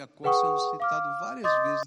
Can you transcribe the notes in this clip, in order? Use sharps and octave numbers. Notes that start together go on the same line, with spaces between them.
G#4 B4 F#5 G5 C#6 D#6
F5 D6 F6
D#5 C6 D6 D#6 G6 A6